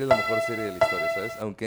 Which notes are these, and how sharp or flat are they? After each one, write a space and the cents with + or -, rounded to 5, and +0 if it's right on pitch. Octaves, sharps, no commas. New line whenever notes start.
E5 +15
E5 +15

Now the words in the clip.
es la mejor serie de la historia, ¿sabes? Aunque